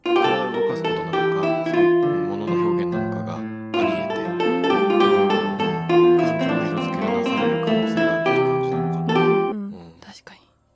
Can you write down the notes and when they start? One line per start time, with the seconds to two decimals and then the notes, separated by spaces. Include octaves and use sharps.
0.06 F4
0.16 G4
0.24 G2 A4
0.54 A#4
0.70 E3
0.85 A4
1.13 E3 G4
1.43 E4
1.58 E3
1.66 E4
1.74 F4
2.03 D3
2.47 F3
2.92 A2
3.36 A2
3.74 F4
3.81 G2 E4
4.10 A4
4.25 F3
4.40 A4
4.64 A4
4.69 G2 G4
4.90 F4
5.00 G4
5.14 G2
5.30 A4
5.59 E2 A4
5.89 F4
6.03 E2
6.19 E4
6.41 C4
6.48 F3 D4
6.77 C4
6.93 G2
7.01 A3
7.07 A#3
7.26 C4
7.37 E3 A#3
7.67 A3
7.82 E3
7.97 E4
8.26 C3 G4
8.72 E2
9.09 A4
9.15 F3 G4